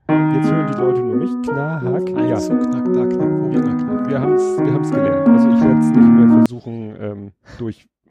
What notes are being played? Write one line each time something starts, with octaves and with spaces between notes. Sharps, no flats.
D#3
G#3
F#4
B3
A#4
F#3
D#4
B3
F#3
D#3
B3
G#3
F#4
D#3
C#4
A#3
D#3
A#2
D#4